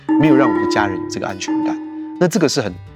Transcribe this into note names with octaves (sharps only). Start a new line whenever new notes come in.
D#4
D#4
D#4
F4
F4
D#4